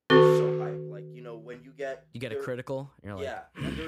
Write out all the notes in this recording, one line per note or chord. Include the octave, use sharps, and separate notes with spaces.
D#3 C4 F#4 A4